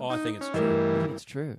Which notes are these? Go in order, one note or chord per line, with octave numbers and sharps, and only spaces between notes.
D#4
C#4
G2 E3 A3 A#4 D#5